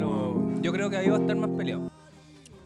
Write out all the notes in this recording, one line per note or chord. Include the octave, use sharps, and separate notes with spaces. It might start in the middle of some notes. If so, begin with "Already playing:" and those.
Already playing: G#2 F3 G#3 D#4
C3 F3 G#3
C3 F3 C4 G4 A#4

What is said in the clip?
Sí, o-. Yo creo que ahí va a estar más peleado.